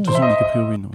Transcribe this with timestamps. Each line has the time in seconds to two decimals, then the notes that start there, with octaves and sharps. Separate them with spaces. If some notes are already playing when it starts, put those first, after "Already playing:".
0.08 C5
0.15 E5
0.22 D#5